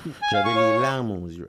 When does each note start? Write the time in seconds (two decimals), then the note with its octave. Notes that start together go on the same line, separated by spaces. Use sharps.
0.22 G#5
0.34 F5
0.45 C#6
0.56 C#5